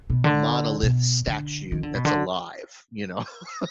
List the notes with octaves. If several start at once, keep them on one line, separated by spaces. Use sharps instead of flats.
B2
D3
B2
D3
D#3
D3
B2
D3